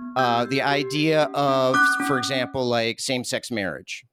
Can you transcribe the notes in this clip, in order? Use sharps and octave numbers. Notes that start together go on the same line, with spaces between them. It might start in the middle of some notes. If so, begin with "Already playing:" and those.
Already playing: B3
G4 E6 G6
G4
G4
G4
C#4
C#4
C#4 D6 F#6
C#4